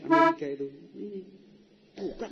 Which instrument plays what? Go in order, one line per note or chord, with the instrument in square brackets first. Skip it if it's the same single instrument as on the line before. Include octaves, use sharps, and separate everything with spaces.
[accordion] E4